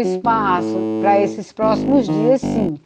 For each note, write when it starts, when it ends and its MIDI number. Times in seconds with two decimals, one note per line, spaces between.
0.04 0.16 54
0.24 0.57 32
0.57 1.35 45
1.61 2.02 32
2.08 2.31 51
2.42 2.66 31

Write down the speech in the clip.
espaço. Para esses próximos dias, sim.